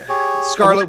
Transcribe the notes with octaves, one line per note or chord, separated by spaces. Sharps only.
G4 G#4 C#5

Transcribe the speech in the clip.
Scarlet.